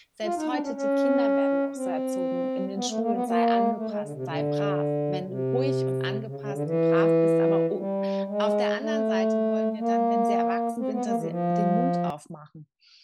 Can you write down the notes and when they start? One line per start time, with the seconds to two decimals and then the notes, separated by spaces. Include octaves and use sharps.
0.23 F4
0.36 D#4
0.49 D4
0.62 C#4
0.74 C#4
1.75 C4
2.75 B3
2.88 A3
3.00 A#3
3.13 B3
3.25 A#3
3.75 A3
3.88 G#3
4.01 D3
4.13 C3
4.26 D3
5.26 C3
6.27 C#3
6.40 C#3
6.52 D3
6.64 E3
7.77 G3
8.27 G#3
8.79 A3
9.78 A#3
10.79 C4
10.92 B3
11.04 A#3
11.17 E3
11.29 F3